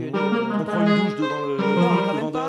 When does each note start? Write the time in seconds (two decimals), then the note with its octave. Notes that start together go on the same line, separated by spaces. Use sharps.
0.13 G3 A#4
0.32 A#3
0.50 G#3
0.67 G#3
0.86 G#4
1.22 C5
1.58 G3 A#4
1.76 F3
1.90 F3
1.94 G3